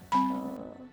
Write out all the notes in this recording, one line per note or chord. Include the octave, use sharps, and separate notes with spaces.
G3 C4 B5